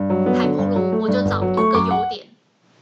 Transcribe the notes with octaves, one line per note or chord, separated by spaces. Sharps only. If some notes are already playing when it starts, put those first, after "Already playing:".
Already playing: G2
F#3
B3
D3
G2
F#3
A3
G2
G1
F#3
A3 C#6
F#2 D6
F#5